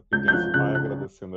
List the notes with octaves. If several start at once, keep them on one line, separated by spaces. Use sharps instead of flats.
C#2 G6
G6
F3 F#6
C#3 F#6
C#3 F#6